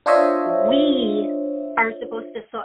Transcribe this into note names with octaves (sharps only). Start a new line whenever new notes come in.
D4 F4 C5 C#5 D#5 E5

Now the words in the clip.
We are supposed to